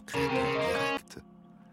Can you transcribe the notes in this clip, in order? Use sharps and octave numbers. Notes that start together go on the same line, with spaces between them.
C#3 A#4
A#4
C3 C5
C#3
A#3 D#5
C5
C#4 C#5